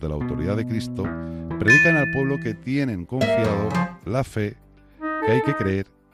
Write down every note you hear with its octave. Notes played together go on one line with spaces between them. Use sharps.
B2
E2
E3
A6 D#7
A#3 E5
F2
C#3 F3
D#4
A4
D#4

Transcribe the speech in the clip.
de la autoridad de Cristo, predican al pueblo que tienen confiado la fe que hay que creer